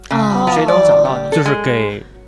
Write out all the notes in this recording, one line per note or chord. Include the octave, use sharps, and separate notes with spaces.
C#3
F3
D5
G3
A4
G#3